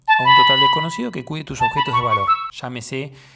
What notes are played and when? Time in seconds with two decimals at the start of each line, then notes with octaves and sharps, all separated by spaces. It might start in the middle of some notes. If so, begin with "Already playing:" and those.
0.08 A5
0.25 B5
1.60 A5
1.77 B5
1.93 C#6
2.10 C#6
2.28 E6